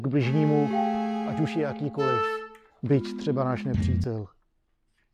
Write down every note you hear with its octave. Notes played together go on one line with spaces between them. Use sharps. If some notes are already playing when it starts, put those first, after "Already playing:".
A3 G#4
G4 F5 G5
A4
G#3 B3 F4
G#3
F2 A#3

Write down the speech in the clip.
k bližnímu, ať už je jakýkoliv, byť třeba náš nepřítel.